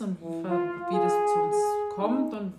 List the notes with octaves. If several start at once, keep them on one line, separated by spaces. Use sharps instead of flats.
E3
F4
G#4
G#4
D#4